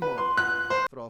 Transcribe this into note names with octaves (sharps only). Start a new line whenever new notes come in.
B4
C6
F#6
C5